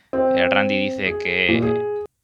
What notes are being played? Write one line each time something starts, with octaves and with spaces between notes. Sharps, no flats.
C4
G#4
A#2
G#4